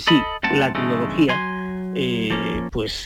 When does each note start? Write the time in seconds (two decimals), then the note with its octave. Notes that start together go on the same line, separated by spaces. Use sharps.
0.07 A4 D#5 B5
0.43 F#2 A3 C4 F#5 A5
0.75 E2 G2 C#3 E3 G#3 A3
1.29 F#3 G#5 C6
2.30 F3 A#3 C#4